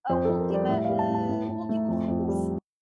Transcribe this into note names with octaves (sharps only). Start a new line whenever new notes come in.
F2 C5
F2 A4
A#4
G3 D5
A2 E5
G3 F5
A5
A2 A5
A2
A2
A3
F2
F2
G3